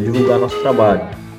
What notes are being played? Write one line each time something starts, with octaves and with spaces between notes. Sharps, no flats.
G4
G#4